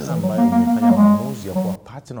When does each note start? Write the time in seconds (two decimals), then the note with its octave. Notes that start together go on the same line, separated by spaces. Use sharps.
0.08 E3
0.23 F#3
0.38 A#3
0.52 A#3
0.67 A#3
0.82 A#3
0.90 F#3
0.96 G#3
1.55 F#3